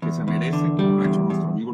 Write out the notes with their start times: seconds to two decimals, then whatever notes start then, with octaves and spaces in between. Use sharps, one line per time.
0.02 E2
0.28 E2
0.53 D3
0.79 G3
1.04 E2
1.30 E2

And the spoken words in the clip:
que se merece, como lo ha hecho nuestro amigo